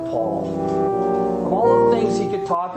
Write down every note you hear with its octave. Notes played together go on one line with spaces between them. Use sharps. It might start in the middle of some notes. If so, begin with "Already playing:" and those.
Already playing: E4
F#2 E3 G3
G4
A#1 A#2 F#3
A#1 A#2 G3 A#4
G4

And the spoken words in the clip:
Paul? Of all the things he could talk